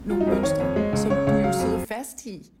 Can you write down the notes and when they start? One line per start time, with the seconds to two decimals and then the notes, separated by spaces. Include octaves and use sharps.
0.10 F#3 F4
0.21 D#4
0.27 F2
0.32 A#4
0.43 D#3 C#5
0.60 F2
0.76 G#3
0.93 C#2
1.10 C#3 C#5
1.27 C#2 C#5
1.44 F#3 F5
1.60 F2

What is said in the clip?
nogle mønstre, som du jo sidder fast i.